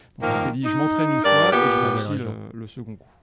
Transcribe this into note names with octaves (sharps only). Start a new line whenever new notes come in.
D#3 F3 A#3
D#4
G2 A#4 D5
A#2 B3 G4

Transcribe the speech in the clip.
Donc je Ah. m'étais dit, je m'entraîne une fois et je Très réussis le, second coup.